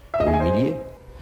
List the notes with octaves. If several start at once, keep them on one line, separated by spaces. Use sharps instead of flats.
E5
D#5
G#4
G#5
C5